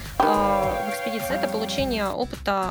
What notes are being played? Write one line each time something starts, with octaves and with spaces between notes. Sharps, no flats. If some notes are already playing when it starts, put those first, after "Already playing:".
D#3 G4 B4 C#5 F5 G5
F2 G3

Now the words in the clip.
э, в экспедиции, это получение опыта